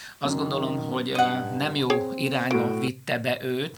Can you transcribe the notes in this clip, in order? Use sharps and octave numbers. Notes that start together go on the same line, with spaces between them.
F#2 D#3
G2 D#5 F#5
C4 G#4 C#5 G5
A2 F#3 F#4 D7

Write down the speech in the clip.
Azt gondolom, hogy nem jó irányba vitte be őt.